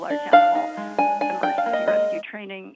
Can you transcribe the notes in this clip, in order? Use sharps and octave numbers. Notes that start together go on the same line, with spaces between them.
D4
D4 F5
D#4
G#3
D4 G#5
D4 G#5
D4 G5
F5
A#3
D#5
G#3 D#5